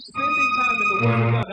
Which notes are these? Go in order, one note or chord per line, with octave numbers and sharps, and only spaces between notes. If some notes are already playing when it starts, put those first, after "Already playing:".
D#6
A#2